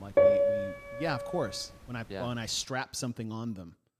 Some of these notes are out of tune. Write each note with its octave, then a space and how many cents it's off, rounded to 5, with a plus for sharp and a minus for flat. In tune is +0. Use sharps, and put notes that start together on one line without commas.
C#5 +35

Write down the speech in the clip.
Like we, we, yeah, of course. When I, Yeah. when I strap something on them,